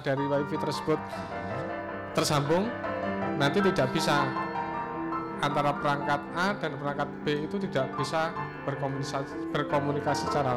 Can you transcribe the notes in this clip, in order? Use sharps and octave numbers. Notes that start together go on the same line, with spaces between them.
G2 A#5 D6
G3 D6 F6
A1 A#5 D6
A1 A5 C6
G2 G5 A#5
G2 E5 G5
G2 D5 F5
A1 C5 E5
G2 D5 F5
G2
A1
A1
G2
A1 D5
G2 C5 E5
G3 D5 F5
E3 E5 G5
F1 F5 A5
F1 E6 G6
G3
E3 G5 A#5
F1 A5 C6
F1 A5 C6
E2 G5 A#5
E2 A#5 D6
E3
F1 C6 E6
G3
E2 A#5 D6
G3
D6 F6
E2
F5 A5
E2
C4
D2
D3
G3
D3
G3
G3
D2
D3 F5 A5
D6
D3 A5 C6
D2
D2 A5 C6
C4
D2
D3
D3
E3
C4
G2
A3
E3 G5 A#5
A3 C6 E6